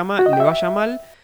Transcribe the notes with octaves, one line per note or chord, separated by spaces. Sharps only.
F#4
D#5
G5
E5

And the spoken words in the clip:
le vaya mal,